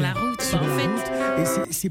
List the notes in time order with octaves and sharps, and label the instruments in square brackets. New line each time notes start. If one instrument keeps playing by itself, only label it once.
[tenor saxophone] D5
[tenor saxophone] C4 [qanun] C#5
[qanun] F#4 G4 B4
C3
[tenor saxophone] C#4
E3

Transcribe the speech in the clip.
la route, sur Bah, en la fait, route. Et c'est